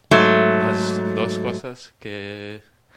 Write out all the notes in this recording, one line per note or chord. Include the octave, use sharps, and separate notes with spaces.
G#2 F#3 A3